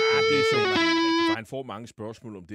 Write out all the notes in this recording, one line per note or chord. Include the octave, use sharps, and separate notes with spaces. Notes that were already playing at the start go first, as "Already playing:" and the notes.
Already playing: A4
G#4
F#4
E4